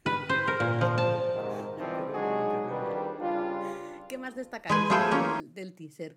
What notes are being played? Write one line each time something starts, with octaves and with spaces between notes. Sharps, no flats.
B4
C5
A#4
A#2
F3
A5
G#2 C3 D#3
B2 E3 F3 G3 C4
F#3 G#3 D4 D#4 F#4 G#4
F2 D#3 G3 D4 B4
C#3 G3 D4 F4
G#3 B4 G#5
A3 B3 F4 G#4 A4 G5
A#3 C#4